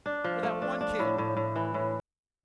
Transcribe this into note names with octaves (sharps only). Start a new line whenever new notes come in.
D4
F3
A3
D4
D4
A2
A2
A2
E3
A2